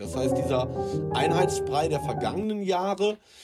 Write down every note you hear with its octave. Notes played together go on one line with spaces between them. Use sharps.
E2
C4 C5
B2 C#4 C#5
F#4 F#5
E2
B2
G2 G4 G5
D#3
G2 G#4 G#5
G4 G5
D#3 G#4 G#5
G4 G5
D#2
D3
D#2
G#5
D3
G5
F#2 F#4 F#5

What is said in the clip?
Das heißt, dieser Einheitsbrei der vergangenen Jahre